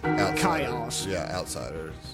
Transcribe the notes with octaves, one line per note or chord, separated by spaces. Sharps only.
D#3 F#4 A#4 F6 B6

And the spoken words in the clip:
Outsiders. Chaos. Yeah, outsiders.